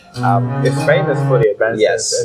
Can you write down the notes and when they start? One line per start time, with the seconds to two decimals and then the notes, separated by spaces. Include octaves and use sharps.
0.15 B2
0.47 C#3
0.77 D#3
1.09 C#3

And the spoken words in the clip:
um, is famous for the advances Yes.